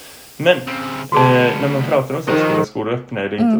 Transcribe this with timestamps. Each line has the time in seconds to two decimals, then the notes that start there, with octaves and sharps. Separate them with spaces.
0.67 C#3 C4
1.12 D2 B3 F#4 G#4 A5
2.28 D#3 F3 G4 C5 D#5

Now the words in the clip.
Men eh, när man pratar om så ska vi ha skolor öppna eller inte mm.